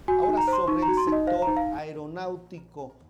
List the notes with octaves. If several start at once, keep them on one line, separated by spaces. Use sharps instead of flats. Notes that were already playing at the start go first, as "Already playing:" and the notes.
F#4 G#5
D#4 G#5
A#5
C5
C6
D#4 C#6
A#5
F#4
C6
D#4
D#5
C5 F5
D#4 A#5
F5